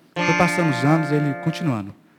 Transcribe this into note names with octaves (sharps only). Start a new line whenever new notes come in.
F3 D4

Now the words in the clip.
Foi passando os anos, ele continuando.